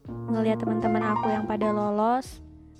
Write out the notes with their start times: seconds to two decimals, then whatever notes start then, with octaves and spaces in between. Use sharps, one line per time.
0.08 A#2
0.28 A#3
0.48 A#2
0.67 F4
0.85 A#2 F5
1.01 D6
1.05 A#3 C6
1.16 A#5
1.23 A#2 G5
1.43 F4
1.62 A#2 C6